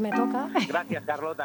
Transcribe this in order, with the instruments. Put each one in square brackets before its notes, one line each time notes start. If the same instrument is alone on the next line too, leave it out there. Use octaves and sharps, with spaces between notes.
[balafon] A3 C#4 F#4